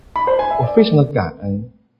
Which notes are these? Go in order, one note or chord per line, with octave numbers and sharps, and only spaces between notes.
B5
C5
G#5
E5
D5